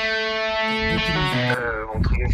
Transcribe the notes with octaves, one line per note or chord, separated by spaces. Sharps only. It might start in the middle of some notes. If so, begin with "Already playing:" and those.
Already playing: A3
A3
F#3
B2